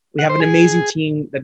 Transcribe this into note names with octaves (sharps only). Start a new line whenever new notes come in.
F#5
C5
G#4